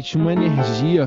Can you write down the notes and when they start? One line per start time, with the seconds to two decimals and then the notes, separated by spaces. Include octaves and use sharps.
0.20 G#3
0.36 G#3 A3 D#4
0.57 G4 A4 C5 E5 F#5 G5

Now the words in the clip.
tinha uma energia